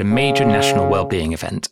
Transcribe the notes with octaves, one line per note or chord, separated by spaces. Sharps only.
C#3